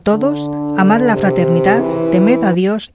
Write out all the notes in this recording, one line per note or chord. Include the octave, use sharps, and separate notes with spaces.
D3
D3
C3
E3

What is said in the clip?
todos, amad la fraternidad, temed a Dios